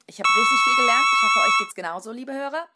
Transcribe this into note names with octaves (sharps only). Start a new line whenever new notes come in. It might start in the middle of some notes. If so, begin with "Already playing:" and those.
C#6 E6